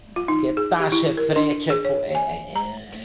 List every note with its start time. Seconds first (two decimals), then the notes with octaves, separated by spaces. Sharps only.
0.16 F4
0.28 D#4
0.57 G#4
0.80 G4
0.92 E4
1.17 A#4
1.36 D4
1.70 G#4
1.85 C#5
2.15 G#5
2.56 A#5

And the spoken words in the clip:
Porque é taxa, é frete, é. co- é, é-